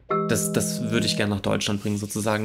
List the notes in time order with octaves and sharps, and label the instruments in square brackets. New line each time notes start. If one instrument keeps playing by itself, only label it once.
[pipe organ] E3 G#3 [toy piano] G4 E6